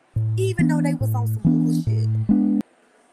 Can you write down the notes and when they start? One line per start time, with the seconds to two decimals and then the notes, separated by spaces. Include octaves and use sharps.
0.16 A2
0.59 E3 B3 D4
1.01 A2
1.44 E3 B3 D4
1.87 A2
2.29 G#3 B3 D4